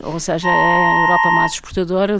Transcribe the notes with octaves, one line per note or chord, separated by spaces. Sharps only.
A5 A#5 C6 A#6